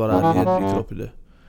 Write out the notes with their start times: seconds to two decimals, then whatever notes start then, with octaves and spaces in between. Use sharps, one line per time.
0.09 F#2
0.21 E3
0.33 F#2
0.45 F#3
0.57 G2